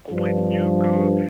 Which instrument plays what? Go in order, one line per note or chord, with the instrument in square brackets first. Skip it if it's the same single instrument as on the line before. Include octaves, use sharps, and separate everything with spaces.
[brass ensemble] G2 F3